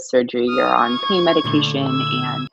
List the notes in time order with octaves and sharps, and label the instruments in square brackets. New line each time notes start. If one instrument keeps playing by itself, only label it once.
[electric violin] D#6 F6
C#6 G#6
[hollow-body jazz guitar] A#2 D3 A3
[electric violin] E6 G#6